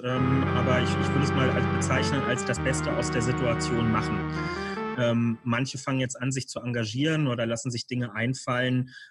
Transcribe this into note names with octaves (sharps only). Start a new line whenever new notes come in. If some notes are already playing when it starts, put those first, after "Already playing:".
G4
F#2 C#3 E3 G#3 G#4
G3 G4
A3 A4
G#3 G#4
G3 G4
D#2 D#3 G4
F#4
F4
F#3 F#4
F3 F4
G3 G4
A3 A4